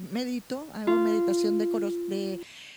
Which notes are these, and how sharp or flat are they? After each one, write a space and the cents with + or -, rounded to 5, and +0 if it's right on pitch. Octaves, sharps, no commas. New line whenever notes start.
F4 -15